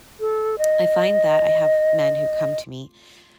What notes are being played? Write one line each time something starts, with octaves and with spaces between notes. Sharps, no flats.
A4
D#5